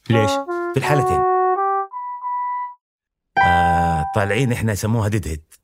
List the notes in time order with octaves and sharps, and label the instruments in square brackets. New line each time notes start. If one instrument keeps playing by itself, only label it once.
[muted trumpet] C#4
F4
F#4
G4
B5
B5
[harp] G5 B5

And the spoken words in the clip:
ليش؟ في الحالتين. آه طالعين إحنا يسموها deadhead.